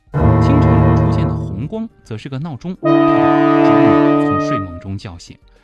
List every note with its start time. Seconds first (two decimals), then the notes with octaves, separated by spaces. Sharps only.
0.14 D#2 A2
2.85 D3 E4 D#5